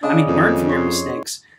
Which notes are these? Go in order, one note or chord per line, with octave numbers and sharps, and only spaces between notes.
C#3 D4 D5 D#5
F2
C#5 C6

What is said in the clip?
I mean, learn from your mistakes,